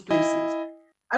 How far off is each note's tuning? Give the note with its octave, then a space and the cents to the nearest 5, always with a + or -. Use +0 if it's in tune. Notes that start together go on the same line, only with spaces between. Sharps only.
E4 +0 D#5 +0 G#5 -40